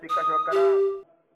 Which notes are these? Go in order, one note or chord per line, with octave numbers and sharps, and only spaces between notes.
D#6
G4